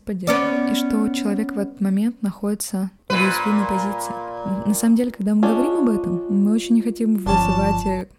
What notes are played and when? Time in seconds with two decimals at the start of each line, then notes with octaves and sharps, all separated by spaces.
0.27 B3 C#4 D5
3.10 A#2 B4
5.43 C#4 D4 F4 G#4 D#5
7.26 G1 F3 C#4 D4 A5